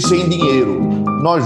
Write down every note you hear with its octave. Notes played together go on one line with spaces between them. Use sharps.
F2 D#3 G3 D#6
C3 G3 C4 D#4 D6
G#2 D#3 G3
D6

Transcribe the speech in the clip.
sem dinheiro? Nós